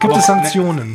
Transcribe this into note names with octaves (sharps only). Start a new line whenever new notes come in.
A5
A4
G5